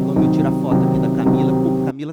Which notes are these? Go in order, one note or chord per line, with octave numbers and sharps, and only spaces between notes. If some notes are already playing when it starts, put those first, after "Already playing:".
Already playing: C3 D#3 F#3 C4 D#4
C3 D#3 F#3 C4 D#4
C3 D#3 F#3 C4 D#4
C3 D#3 F#3 C4 D#4